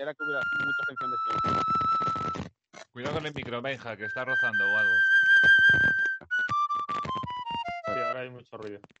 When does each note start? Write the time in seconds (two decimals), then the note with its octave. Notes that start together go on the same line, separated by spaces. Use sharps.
0.20 F6
0.96 F6
1.01 E6
4.01 G6
4.27 G6
4.53 G6
6.31 F#6
6.49 D6
6.69 D6
6.88 D6
7.07 C6
7.26 B5
7.45 A#5
7.64 F5
7.83 E5